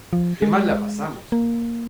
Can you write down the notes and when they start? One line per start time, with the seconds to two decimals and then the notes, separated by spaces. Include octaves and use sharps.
0.13 F3
0.42 G#3
1.32 A#3